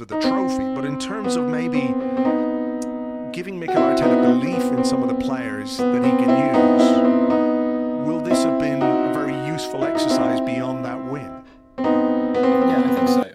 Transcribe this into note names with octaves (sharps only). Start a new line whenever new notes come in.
D#4
C4
B3
C4
C4
C4
B3 D#4
F#4
C4 E4
B3 D#4
B3
C4
C4
B3
C4
B3
C4
C4 E4
B3 D#4
C4 E4
B3
C4
B3 D#4
C4 E4
D#4 F#4
E4
D#4
C4 E4
C4
B3 D#4
B3
C4
B3
C4
B3
C4
B3
C4
B3